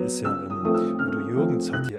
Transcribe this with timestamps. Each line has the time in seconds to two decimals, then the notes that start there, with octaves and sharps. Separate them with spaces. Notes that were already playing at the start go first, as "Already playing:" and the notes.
Already playing: F#3 B3
0.25 C#3 E6
0.50 D#6
0.62 F3 A3 C4 D#6
0.74 E6
0.99 C#3 F6
1.36 F3 A3 C4
1.73 C3 F#6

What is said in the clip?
ist ja ähm, Udo Jürgens hat ja